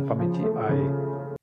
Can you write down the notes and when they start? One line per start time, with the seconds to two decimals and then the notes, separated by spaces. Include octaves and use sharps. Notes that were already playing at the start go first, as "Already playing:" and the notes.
Already playing: C#3
0.19 F3
0.43 A3
0.69 C#3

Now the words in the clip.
pamäti aj